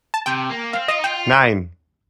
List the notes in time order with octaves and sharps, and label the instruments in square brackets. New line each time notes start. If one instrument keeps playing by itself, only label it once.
[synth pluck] A5
[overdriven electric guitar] C3 [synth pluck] G5
[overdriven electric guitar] A#3
[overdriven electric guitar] C4 [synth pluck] F5
[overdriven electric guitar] F4 [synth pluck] D#5
[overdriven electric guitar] D#4
[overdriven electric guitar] F4 [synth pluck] G5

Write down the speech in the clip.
Nein,